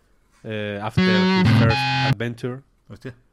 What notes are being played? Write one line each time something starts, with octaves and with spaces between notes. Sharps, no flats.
F#3
A2 C3
C3 G#5